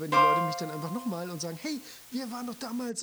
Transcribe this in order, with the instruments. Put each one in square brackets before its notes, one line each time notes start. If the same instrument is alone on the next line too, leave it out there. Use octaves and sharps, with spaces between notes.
[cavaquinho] C5 F5 D6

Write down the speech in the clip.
wenn die Leute mich dann einfach nochmal und sagen, hey, wir waren doch damals